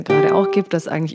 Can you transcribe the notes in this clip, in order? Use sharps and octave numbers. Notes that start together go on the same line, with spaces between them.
G4